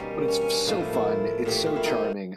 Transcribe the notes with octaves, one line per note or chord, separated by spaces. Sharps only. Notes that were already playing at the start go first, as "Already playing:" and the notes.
Already playing: B2 G3 A#3 C#4 D#4
C#4
C#4
D4
A2 F3 A#3 D#4
E4
E4
A#2 F#3 A3 G4
F#4
F4
E4
D#4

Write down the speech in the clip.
But it's so fun. It's so charming.